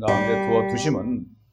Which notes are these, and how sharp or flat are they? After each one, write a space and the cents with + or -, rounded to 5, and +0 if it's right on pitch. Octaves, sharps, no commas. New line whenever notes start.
G3 -10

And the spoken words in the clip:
가운데 두어 두심은